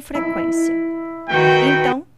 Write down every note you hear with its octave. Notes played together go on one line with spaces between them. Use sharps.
E4
D#3 F#4 B4 G5